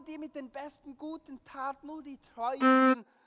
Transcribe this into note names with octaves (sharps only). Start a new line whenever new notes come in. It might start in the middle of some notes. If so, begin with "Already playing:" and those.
C4